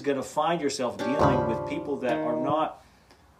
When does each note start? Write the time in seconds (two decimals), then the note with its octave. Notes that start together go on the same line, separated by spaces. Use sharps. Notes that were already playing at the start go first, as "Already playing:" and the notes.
0.99 C#4 D4 G4
1.19 D#2 G#2 C#3 F3 G4 B5
2.09 D#3